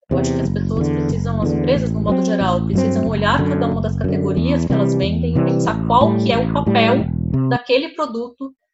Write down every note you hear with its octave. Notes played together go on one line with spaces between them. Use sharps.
E2 C3
F#1
E2 D3
F#1
E2 D3
A1
G2 F#3 C4
A1
G2 F#3 C4
F#1
F#2 D3
F#1
F#2 D3
E2
C3 E3 G3
E2
C3 E3 G3
A1
A2 G3
A1
A2 G3
E1
C3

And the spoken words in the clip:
Eu acho que as pessoas precisam, as empresas no modo geral, precisam olhar cada uma das categorias que elas vendem e pensar qual que é o papel daquele produto